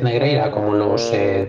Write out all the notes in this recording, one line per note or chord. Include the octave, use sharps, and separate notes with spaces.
D3
G#2
A#2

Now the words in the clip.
Negreira como los eh,